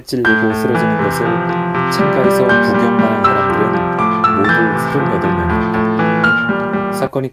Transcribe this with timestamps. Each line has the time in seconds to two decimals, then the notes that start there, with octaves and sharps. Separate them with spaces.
0.25 A2 G6
0.50 A2
0.75 E3
0.99 C3
1.25 F3
1.49 F3
1.74 C3
1.99 G3
2.24 G3
2.49 A#2 G6
2.74 G3
2.99 G3
3.24 C3 E6
3.49 F3
3.74 F3
3.99 A2 D6
4.24 A2 E6
4.44 A6
4.49 E3 G6
4.74 C3
5.00 F3
5.24 F3
5.49 A2
5.74 A2
5.99 E3
6.24 A#2 F6
6.49 G3
6.73 G3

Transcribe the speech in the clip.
찔리고 쓰러지는 것을 창가에서 구경만 한 사람들은 모두 38명이었다. 사건이